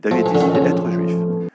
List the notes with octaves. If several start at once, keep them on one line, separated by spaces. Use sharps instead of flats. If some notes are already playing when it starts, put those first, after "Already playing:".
F3 A3
E3 F3
D3
D#3 C#4
C#3 F3
C#4
F3
A3
A3
B3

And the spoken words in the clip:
dit c'est être juif.